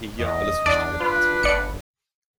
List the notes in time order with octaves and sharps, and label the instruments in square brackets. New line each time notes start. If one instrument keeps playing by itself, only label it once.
[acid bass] E2 [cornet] D#5
[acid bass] E2 [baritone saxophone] D4 [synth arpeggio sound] D5
[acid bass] F4 [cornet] B4
[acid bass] G1 [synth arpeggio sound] D5 C#7